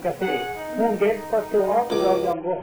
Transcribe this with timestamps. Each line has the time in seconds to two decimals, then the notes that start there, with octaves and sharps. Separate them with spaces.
0.21 G#4 C#5 F#5
0.55 D#4
1.90 C#2 D6